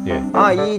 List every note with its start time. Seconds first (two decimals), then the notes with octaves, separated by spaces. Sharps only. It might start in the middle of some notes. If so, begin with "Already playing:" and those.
Already playing: G3 C4
0.10 C3
0.24 D4
0.33 A2 G3 C4
0.50 A2
0.58 D3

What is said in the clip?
예. 아, 이